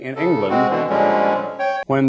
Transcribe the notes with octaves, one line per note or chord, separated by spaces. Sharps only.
C#3 A4
G#3 C4 F#4
B2 D3 E3
A#2 D3 F3 G3 G#3 C#4
C#5 G5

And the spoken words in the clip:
in England, when